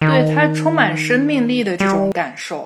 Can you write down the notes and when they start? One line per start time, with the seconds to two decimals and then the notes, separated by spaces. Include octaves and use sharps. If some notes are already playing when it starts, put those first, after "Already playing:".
0.01 D#3
1.80 G3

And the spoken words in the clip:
对，它充满生命力的这种感受。